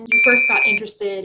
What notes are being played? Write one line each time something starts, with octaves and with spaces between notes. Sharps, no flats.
D7
D#7
D7
D#7
D7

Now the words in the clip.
you first got interested